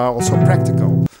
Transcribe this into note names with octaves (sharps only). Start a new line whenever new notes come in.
F#3
A2
E3
C3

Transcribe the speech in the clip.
are also practical